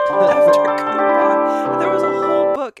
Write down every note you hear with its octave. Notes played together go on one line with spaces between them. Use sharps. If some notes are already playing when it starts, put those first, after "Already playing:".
Already playing: C5 D5
D3 G3
D5
C5
A4
D3 A3 A4
G4
E4
G4
C3 E3 G3 E5
E5
E5
D5